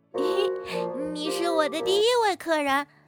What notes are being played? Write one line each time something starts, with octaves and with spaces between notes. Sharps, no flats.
A#2 F3 F#4
A#2 F3
A#2 F3 G4
A#2 F3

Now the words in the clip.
你是我的第一位客人，